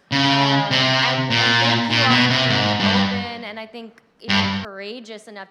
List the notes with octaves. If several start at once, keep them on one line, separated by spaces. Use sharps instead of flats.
C#3
C3
A#2
A#2
B2
C3
G#2
G2
G2